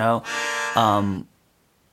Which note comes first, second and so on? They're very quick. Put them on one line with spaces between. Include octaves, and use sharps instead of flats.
A#3 D4 D3